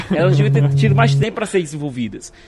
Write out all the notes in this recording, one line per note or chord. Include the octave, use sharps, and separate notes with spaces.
C#3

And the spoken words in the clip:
Elas deviam ter tido mais tempo pra ser desenvolvidas.